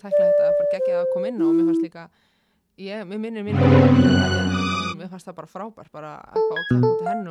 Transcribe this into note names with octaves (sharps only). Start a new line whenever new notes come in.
D5
C5
E4
G2 C#3 B3 C4
F#2 F#6
D6 D#6
A4
G#6
B2
A4
F5